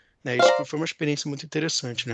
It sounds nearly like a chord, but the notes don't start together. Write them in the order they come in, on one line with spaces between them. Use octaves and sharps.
F5 C5 D5 A#5